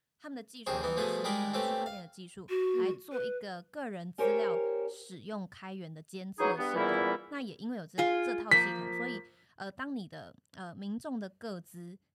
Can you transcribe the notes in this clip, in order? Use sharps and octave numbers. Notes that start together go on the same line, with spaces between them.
A#1 D#2 C3 D#3 G#4 C5
E3 B3 D#4
B2 F3 A3 G#4 B4 D#6
G3 G#3 G#4 A#4 B5 D6
A3 C4 C#4 G4 B4
F5
F#4
B4
C#4 G4 A#4 C5 C#5
C#3 E3 F#3 D#4 G#4
G2 B3
A#2 C#3 E3 G3 B3 E4
F4 G#4
F3 A#3 B6